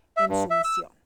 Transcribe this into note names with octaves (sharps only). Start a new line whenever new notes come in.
E5
G2
E5
E6